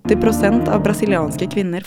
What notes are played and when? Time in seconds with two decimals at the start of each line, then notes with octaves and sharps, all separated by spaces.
0.05 D#2 F4
0.17 F4
0.22 D#2
0.28 D4
0.39 D#3 F4
0.50 F4
0.56 D#3
0.61 D4
0.72 D2 D#4
0.89 D#3
1.06 C3 D#4
1.22 D2